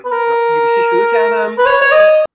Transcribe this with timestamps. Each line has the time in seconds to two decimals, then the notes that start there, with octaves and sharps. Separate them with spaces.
0.05 B4
0.12 A#4
1.58 B4
1.66 C#5
1.82 C#5
1.92 D#5